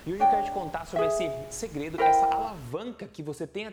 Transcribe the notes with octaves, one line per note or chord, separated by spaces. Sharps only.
D4 C#5 G5
G#4 E5
E4 A#4 C5 G5